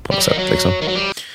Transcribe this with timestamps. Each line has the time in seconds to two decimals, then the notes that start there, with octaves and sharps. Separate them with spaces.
0.12 G3
0.20 F#3
0.29 D#3
0.39 F#3
0.82 D#3
0.88 F#3
0.95 G3